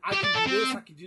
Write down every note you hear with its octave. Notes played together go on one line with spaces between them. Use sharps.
G4
D5
A4
C4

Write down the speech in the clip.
I can do this, I can do